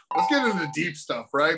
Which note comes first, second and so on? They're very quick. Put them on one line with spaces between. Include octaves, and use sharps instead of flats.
B5 G5 A5